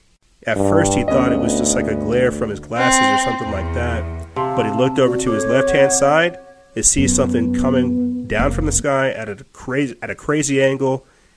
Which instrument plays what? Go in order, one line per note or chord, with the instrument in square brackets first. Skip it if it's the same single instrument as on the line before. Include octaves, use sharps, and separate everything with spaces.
[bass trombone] G2
[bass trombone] D2 [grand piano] B3 C#4 D#5
[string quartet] C4
E2
[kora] C3 [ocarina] F5 [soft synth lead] A5
[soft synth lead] F#4 [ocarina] D5
[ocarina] A4 [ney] C#5 [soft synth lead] D6
[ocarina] F#5
[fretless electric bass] F#2 [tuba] B3
[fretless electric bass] F1 A#3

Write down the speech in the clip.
At first, he thought it was just like a glare from his glasses or something like that. But he looked over to his left hand side and sees something coming down from the sky at a crazy at a crazy angle,